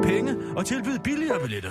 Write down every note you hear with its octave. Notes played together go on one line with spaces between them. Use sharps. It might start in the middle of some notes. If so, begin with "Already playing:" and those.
Already playing: A1 A2 G3 A4
B4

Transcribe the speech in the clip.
penge og tilbyde billigere billetter